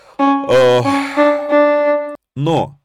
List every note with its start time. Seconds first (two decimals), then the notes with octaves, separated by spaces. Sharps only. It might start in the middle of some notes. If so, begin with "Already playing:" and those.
0.19 C#4
0.85 C#4
1.17 D4
1.50 D4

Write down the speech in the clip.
А, но